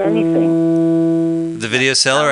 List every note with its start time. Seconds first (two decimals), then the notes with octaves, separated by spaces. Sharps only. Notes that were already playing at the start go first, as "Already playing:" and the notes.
0.04 E3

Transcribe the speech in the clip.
anything. the video seller,